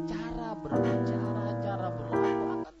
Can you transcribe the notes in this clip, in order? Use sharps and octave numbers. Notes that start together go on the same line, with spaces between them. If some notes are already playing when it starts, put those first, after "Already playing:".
Already playing: E3 D#4
A#2 G3 B3 E4
A#3 E4 G4